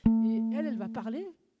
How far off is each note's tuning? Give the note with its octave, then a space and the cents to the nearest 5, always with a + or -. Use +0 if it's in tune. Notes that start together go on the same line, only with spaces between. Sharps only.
A3 +35